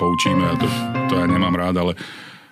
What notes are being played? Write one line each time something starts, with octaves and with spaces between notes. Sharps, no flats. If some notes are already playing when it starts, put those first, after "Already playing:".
Already playing: C6
C#3 C5
C3
A#2 F5
C3 C5
G#2 C#6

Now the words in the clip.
poučíme a to, to ja nemám rád, ale